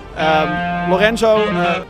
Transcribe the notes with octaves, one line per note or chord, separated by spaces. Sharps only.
F3
G#3
F3
F#3